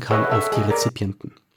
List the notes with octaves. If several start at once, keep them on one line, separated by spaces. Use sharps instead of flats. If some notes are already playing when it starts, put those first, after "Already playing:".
G#4 B4 C#5 D#5 E5 F#5
A4 E5
G#4 D#5
A#4 D5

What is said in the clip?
kann auf die Rezipienten.